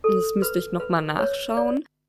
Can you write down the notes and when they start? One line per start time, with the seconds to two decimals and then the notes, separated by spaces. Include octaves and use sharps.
0.04 A4
0.42 B4
0.80 B4
1.19 C#5
1.57 D5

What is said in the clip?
Das müsste ich nochmal nachschauen.